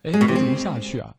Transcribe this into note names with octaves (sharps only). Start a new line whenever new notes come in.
G#3
B2
C3
C4